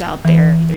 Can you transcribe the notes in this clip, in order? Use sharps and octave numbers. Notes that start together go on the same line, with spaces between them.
E3